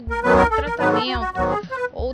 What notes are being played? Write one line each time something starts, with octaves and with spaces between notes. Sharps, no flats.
A#4
F#2 D#3 F#3 B3 B4
A#4
A4
A#4
G#2 D#3 F#3 B3 B4
A4
F#4
F#4
G#2 D#3 F#3 B3 F#4
G#4
C5
B4